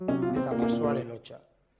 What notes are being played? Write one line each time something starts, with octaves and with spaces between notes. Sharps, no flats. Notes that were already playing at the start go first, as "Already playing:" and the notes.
Already playing: F#3
C3 C#4
F4
C3
C4
A#2 A#3
A#3
A#2
A#3